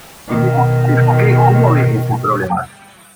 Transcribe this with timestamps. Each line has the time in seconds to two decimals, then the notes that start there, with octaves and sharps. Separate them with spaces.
0.28 B2 D#3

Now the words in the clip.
¿Qué, ¿Cómo ves este problema?